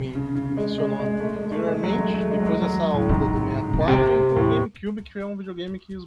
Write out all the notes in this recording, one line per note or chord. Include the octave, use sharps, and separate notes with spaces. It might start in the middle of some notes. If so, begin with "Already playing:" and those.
Already playing: C3
C#3
C#3
G#3
G#3
G#3
A3
G#3
A3
G#3
F#3
A3
G#3
A3
G#3
F#3
G#3
F#3
A2
G#2 C#3
C3
A2
C3
A2